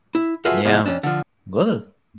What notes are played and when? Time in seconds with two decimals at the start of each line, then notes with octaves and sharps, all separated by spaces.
0.15 E4
0.45 F4 F#4 G#4 A4 B4 E5
0.65 C2 F2 B2 F3 E4 G#4
0.86 F2 C#4 D4
1.03 D3 F3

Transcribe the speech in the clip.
Yeah, good.